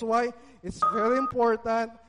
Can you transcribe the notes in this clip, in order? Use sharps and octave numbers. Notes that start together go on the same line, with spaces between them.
D#6